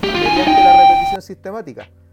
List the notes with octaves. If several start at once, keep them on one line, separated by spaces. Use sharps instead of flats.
G4
F4
G#5
D#4
G5